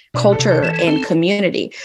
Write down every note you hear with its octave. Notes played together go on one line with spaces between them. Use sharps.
B2 D4
A4
C3
A4
E3
A4
C4 A4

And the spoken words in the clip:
culture and community.